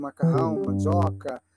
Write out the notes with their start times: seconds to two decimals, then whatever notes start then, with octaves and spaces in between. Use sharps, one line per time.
0.23 E3
0.34 C3
0.45 A2
0.56 G3
0.68 G2